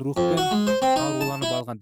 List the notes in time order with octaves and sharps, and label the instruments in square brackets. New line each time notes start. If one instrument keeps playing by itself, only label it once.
[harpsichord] F2
F#4
G#3
C5
C4
D#4
A5
E4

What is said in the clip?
рухпен қаруланып алған